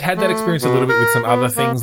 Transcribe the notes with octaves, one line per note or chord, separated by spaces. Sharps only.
A3
B2
A#4
B3
A#3